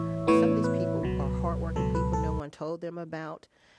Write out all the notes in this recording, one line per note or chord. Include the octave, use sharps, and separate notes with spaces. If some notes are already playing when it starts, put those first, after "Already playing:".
Already playing: A2 E3 E4 C#5 E5
A2 E3 B3 E4 C#5
B4
C#2 B2 F#3
C#2 B2 F#3 A4
B4
A4